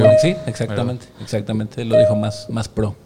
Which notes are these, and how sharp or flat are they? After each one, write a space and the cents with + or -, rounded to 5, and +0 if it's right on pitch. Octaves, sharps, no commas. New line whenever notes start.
D#5 +10
D#5 -10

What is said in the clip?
armónicos, Sí, exactamente, exactamente, lo dijo más, más pro.